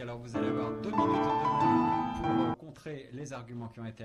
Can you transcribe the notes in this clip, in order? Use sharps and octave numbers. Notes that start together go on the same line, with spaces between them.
A2 A3 D4
A5
A2 A3 D4 B5
G5
A5
B5
A2 E3 B3 A5
G5
A2 E3 B3 G5